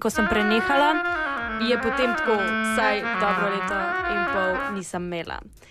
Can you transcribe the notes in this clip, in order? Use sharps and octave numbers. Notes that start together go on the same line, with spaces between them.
D#4
F4
F#4
F4
F#4
F4
F4
F4
F4
D#4
C#4
A#3
A3
A3
A#3
C4
C#4
F4
D#4
A3
A3
C4
A#3
F#3
F#3
F3
F#3
F#3
D#4
F4
F#4
F4
F4
C#4
D#4
C4
C#4